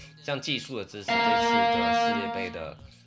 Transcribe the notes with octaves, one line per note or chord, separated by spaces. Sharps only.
A#3 F5